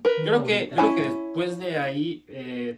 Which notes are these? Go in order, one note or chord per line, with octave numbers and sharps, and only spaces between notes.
A#4 B4
C#4 E4 G#5